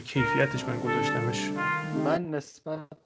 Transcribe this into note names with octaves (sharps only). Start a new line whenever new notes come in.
D2 A#4
C3 G3 D4 A4
D2 A4
C3 G3 D4 A4
D#3 F4
A3 C4 D#4 G4